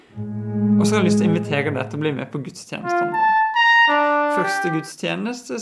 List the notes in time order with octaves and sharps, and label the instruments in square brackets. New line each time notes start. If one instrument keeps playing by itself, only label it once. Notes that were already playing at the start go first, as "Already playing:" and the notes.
[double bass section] A2 G#3
[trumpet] F4
A5
A#5
D4
G4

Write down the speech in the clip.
Og så har jeg lyst til å invitere deg til å bli med på gudstjenestene våre. Første gudstjeneste,